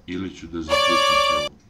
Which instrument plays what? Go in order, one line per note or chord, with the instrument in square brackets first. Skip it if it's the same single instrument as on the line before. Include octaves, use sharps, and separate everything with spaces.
[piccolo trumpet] C#5 [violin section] D5 D6